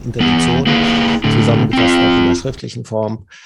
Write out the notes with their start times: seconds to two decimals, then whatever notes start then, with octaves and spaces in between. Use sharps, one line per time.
0.20 E3 B3
0.67 A#3 E4 G#4 B4
1.24 A2 D3
1.73 C4 F4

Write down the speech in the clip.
Interventionen, zusammengefasst auch in der schriftlichen Form.